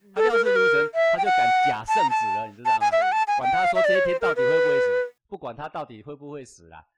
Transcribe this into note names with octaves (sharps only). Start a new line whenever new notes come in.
A4
A#4
B4
A#4
E5
G5
F#5
A5
A#5
A5
A5
G#5
E5
F#5
A5
G#5
G5
F#5
F5
E5
D5
C#5
C5
A#4
B4